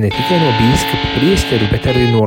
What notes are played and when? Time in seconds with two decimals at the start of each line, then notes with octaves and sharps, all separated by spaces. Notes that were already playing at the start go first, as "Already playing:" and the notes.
0.11 C#4 A4
1.88 G#4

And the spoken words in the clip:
ne tikai no bīskapa priesteru, bet arī no